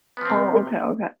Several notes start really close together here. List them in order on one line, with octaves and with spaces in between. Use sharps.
B3 F3 C4 C3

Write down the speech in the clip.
哦，OK OK，